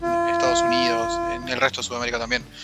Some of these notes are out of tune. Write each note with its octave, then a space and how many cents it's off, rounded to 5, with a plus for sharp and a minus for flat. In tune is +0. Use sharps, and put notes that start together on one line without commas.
F4 -40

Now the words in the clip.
Estados Unidos, en el resto de Sudamérica también.